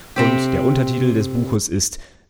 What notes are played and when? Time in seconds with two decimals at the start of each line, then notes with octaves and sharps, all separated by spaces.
0.16 C3 C4 G4